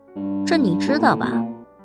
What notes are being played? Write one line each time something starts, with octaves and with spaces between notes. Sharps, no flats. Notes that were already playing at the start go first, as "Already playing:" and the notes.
G2
A2
A#2
A2
B2
A#2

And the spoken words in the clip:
这你知道吧？